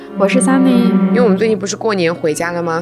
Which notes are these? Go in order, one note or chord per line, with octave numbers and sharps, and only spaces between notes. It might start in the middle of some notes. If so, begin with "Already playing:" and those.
F#3 G3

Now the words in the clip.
我是 Sunny，因为我们最近不是过年回家了吗？